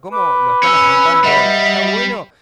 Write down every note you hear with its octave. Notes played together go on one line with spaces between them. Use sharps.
B4 D6
C#4 E6
G3 D#5 E5 F#5